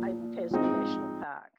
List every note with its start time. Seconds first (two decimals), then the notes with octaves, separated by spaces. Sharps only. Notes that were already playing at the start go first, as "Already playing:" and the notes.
Already playing: A#2 F3 A#3
0.51 F3 G#3 C4 D#4